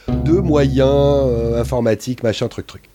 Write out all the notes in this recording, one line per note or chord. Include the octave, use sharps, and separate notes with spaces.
C#2 B2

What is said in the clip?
de moyens euh, informatiques, machin, truc, truc.